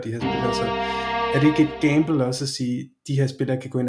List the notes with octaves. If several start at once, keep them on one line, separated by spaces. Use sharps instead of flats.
C2 A#3